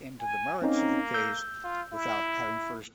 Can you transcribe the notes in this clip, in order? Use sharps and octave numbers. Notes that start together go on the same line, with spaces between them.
G#5
A#3 C4 C#4 D#4
E6 G6
F4
E4